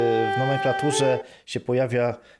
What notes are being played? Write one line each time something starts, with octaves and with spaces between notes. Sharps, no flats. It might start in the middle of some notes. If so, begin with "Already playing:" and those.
Already playing: G4
A4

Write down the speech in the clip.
w nomenklaturze się pojawia